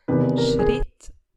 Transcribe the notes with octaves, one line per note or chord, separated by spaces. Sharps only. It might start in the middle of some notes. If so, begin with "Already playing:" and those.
E2 C3 D#3 B4
A#4
G#4